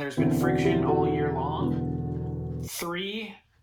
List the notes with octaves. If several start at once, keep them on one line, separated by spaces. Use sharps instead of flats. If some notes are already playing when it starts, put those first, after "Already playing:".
E1 E2 D3 C4 E4
D4 F#4
E4 G4
F#4 A4
E1 E2 D3